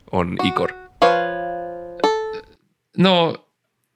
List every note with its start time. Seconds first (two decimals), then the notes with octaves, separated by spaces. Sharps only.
0.39 F#4
1.02 F3 B4 C#5 F5
2.04 A4